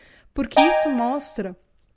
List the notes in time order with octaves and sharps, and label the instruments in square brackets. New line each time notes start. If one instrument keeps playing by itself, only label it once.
[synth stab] D#5 G5 G#5 A#5 D6